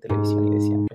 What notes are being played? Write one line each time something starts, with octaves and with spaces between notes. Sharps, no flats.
G#2